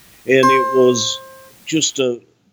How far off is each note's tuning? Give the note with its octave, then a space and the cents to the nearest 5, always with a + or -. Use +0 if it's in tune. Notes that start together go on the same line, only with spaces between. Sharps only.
C5 +20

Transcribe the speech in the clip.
And it was just a